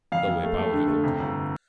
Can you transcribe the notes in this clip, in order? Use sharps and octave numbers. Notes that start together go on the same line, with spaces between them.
F2 F5
F2
A3
A3
D3
A3
C3
G1